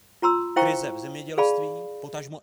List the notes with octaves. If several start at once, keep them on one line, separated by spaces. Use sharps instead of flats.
F4 A#5 C6 E6
E4 C5 F5 G5 A#5 C#6
G#4 D5 F5 A5 B5